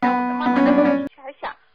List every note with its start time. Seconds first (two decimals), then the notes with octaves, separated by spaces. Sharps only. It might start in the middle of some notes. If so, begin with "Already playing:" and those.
0.02 B3
0.46 B3
0.56 C#4
0.66 D4
0.78 D4
0.85 C#4